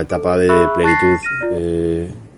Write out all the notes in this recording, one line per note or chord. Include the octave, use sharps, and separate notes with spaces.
A4
G#4 E5 B5 C#6 E6 F#6
A5 C#6 F#6 A6 A#6 C7
F6 A#6 D#7
F4 D5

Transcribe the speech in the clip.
etapa de plenitud eh,